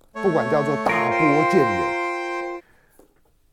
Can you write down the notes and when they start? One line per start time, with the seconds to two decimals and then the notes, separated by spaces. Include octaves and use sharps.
0.15 A3 C#5
0.89 F4 A#4
1.11 C5 G5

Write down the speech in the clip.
不管叫做大波见人，